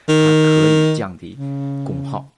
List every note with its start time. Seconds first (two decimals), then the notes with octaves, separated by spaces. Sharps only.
0.09 D#3
1.35 C#3